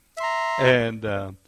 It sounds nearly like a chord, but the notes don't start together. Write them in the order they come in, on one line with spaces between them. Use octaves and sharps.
E5 C6 A#5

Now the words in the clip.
And uh,